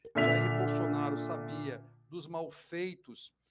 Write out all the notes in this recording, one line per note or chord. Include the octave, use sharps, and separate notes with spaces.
A#2 D3 E5 B6 F7